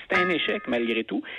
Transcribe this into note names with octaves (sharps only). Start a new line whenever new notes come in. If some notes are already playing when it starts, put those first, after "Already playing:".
D#6 G#6 A6 C7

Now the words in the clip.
C'était un échec malgré tout,